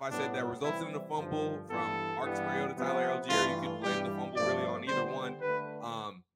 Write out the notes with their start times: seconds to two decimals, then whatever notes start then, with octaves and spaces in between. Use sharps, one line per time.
0.10 A2 G3 B3 D4
0.63 C3 E3 G3 E4
1.17 G2 D3 F3
1.69 G2 E3 B3 A4
2.22 G2 E3 G3 B3
2.76 C3 F3 B3
3.29 G2 E3 A3 F4
3.82 G2 E3 G3 G4
4.35 G2 F3 A3 D5
4.88 D3 G3 B3 C5
5.41 D3 A3 B4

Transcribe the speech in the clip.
I said that resulted in a fumble from Marcus Mariota, Tyler Allgeier. You could blame the fumble really on either one. Um,